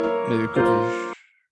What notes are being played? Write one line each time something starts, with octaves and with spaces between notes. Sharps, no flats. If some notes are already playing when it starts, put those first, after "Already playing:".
Already playing: A#3 E4 A#4 C#5
A#3 F4 C5